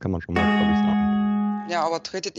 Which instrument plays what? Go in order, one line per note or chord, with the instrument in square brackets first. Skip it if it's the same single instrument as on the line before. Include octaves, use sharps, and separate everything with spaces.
[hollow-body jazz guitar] G#3 [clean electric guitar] F#4 G#4